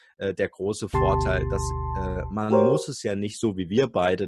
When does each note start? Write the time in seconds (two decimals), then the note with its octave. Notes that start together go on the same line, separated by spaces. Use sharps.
0.93 G1 D2 B2 G4 A5 C6
2.50 F#4 G4 A#4 C5 C#5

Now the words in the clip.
äh, der große Vorteil, dass äh, man muss es ja nicht so, wie wir beide